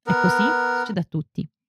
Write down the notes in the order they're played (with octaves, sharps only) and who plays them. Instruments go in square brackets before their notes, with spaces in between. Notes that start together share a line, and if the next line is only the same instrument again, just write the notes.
[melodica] B3 A#4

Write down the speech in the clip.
È così? Succede a tutti.